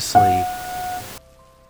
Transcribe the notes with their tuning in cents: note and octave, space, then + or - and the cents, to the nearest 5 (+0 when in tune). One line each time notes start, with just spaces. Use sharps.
F#5 -30